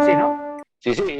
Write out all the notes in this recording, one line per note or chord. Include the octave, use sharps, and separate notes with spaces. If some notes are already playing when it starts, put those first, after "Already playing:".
Already playing: D4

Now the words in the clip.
Sí, ¿no? Sí, sí,